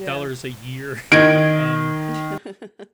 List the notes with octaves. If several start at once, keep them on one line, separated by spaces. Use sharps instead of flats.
D#3 D#5 G#6 D7